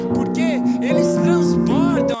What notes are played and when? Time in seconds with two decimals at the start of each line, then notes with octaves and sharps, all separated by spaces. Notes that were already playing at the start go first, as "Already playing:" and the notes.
Already playing: B1 A#4
0.10 B1
0.36 B2
0.63 B2
0.89 F3 C5 D5
1.17 F3
1.44 D#2
1.70 C#3
1.96 B4 C#5